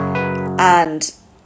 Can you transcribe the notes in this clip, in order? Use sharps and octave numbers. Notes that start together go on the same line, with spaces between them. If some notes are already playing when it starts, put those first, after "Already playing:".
Already playing: F#2 C#3 F#3
B4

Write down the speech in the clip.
And